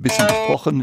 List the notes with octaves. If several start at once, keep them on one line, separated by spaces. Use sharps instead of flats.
A3
G#3
A3